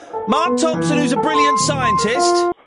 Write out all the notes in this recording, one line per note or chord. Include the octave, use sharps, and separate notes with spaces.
A4
C6
B3
E3
B3
A4
C6
D#1
C6
A#4
F4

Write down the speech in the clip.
Mark Thompson, who's a brilliant scientist.